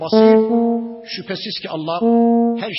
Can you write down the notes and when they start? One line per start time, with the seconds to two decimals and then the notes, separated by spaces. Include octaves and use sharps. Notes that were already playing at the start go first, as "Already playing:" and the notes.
0.12 A3
0.50 A#3
2.02 A#3